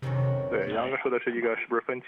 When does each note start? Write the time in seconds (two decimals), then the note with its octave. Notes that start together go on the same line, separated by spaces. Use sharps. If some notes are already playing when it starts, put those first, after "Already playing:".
0.02 F2 C3 D#3 F#3 C#4 F#4
0.67 A#2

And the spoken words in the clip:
对，杨哥说的是一个是不是分期？